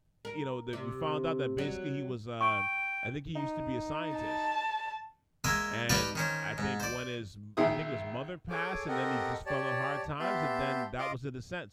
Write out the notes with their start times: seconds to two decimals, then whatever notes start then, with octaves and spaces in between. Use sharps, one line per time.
0.25 A#4
0.73 C3
1.58 F#3
2.41 G5 C#6
3.36 D#4
4.17 A5
5.44 G#3 A#3 E5 G#5 C6
5.89 G4 B4 D5 D#5 F5 A5
6.15 D#3 C#4 C5
6.58 G#2
6.80 C5 D5
7.57 A#1 D#3 G#4 E5 D#6
8.50 G#4 A4 C#5 G#5 D6
8.88 C4 G4 A4 A#4 D#5 F#5
9.46 G4 C#5 D5 A5
10.19 B3 G4 E5 A5 C6 G6
10.98 F4 D#5 C6 D6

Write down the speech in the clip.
you know, that we found out that basically he was. Uh, I think he used to be a scientist. And I think when his, I think his mother passed, and then he just fell on hard times, and then that was the descent.